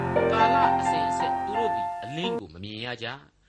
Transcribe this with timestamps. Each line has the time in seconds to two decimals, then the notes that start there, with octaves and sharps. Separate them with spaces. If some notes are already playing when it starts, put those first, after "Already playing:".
Already playing: F1 E2 C3 F3
0.16 A#4 D5
0.39 F5 A5
0.63 G5 A#5
0.85 F5 A5
1.20 G5 A#5
1.54 F5 A5
2.24 A#3 A#5